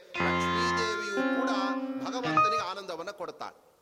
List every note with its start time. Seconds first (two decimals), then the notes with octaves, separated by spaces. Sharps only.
0.16 F2 F4 B6 D#7
1.17 C4 C#4
2.25 D#3
2.37 D#5 D#6